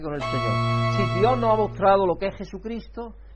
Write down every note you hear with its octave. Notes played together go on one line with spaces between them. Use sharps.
A#2 E5 C#6